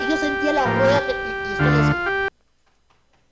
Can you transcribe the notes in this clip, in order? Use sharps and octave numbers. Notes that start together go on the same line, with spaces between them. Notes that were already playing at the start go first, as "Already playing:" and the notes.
Already playing: G4
A2 F3 A#3
D2 D3 A3 F4
G4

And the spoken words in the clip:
Yo sentía la rueda y, estoy así.